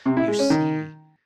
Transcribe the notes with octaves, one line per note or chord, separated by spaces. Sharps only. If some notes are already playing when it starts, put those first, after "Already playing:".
C3
E4
G#3
C#4
D#3